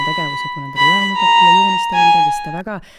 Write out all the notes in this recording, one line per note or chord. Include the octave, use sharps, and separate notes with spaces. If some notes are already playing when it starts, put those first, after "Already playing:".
Already playing: B5
B5
A#5
G#5